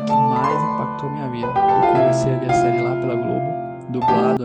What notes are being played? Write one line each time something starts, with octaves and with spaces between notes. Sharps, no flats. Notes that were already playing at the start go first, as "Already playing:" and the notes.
Already playing: D3 A3 D4 D5
A4 A5
B5
C6
B4 B5
B4 B5
G4 G5
A4 A5
F4 F5
C3 F3 C4 E4 E5
F4 F5
A5
E3 A3 D4 G4 G5